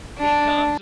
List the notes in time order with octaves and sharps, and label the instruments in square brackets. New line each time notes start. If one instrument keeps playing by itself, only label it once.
[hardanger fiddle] D4